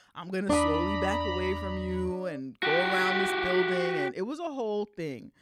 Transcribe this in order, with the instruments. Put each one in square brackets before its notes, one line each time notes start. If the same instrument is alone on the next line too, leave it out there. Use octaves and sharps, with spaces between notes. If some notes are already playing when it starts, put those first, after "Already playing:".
[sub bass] E2 [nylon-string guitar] D4 [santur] D5 D#6 [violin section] A#5 B5
[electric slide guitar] F#4 G4